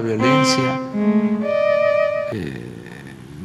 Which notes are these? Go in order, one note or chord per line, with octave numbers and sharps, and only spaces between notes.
C4 G5
G#3 A3
D5 D#5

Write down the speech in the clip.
violencia. Eh,